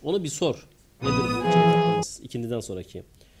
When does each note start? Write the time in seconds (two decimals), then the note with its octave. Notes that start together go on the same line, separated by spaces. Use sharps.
1.02 A#1 B3 D#6
1.42 E3 F3 G#4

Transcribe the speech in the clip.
Onu bir sor. Nedir bu iki rekat namaz ikindiden sonraki?